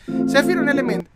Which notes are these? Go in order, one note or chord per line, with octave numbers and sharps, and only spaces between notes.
E3 A3 C4 F4
F3 A#3 D4 F#4